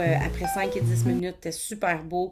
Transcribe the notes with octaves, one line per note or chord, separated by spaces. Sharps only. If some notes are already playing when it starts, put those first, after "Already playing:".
C#3
A#1
G5
B4
A#2
B3